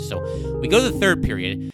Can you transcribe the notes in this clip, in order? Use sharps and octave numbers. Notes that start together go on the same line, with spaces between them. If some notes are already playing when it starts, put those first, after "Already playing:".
Already playing: F2 C3 D#3 G#4
C5
A#4
C2 C3 D#3
A#4
G#4
D#4
D4
G2 D#3 C4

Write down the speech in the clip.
So we go to the third period.